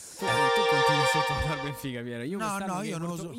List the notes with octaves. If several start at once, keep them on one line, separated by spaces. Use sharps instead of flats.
A#4 C5 G5 A#5 D6 A6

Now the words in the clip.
Tu, eh, tu continui a sottovalutare Benfica, Piero. Io No, quest'anno no, con i io non lo porto- so.